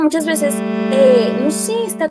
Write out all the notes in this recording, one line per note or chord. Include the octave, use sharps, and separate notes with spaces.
G3 A3